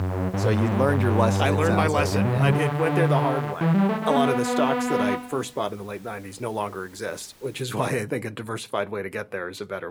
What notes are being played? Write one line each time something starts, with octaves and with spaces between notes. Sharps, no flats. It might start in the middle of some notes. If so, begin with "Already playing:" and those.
Already playing: F#2
G2
A2
G2
A2
G2
G2
F#2
G2
B2
C#3
D3
E3
G3
A3
A3
C#4
B3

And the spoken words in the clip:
So you learned your lesson. I learned my like, lesson. and- and- I, it went there the hard way. A lot of the stocks that I first bought in the late 90s no longer exist, which is why I think a diversified way to get there is a better